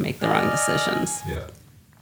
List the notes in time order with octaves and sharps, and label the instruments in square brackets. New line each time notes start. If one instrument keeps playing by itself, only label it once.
[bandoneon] D5 [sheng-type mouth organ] D#5 [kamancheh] G#5 [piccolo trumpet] F6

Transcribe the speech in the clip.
make the wrong decisions. Yeah.